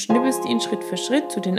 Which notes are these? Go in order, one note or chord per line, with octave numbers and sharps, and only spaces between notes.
F3 G#3 G#5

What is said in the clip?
schnippelst ihn Schritt für Schritt zu den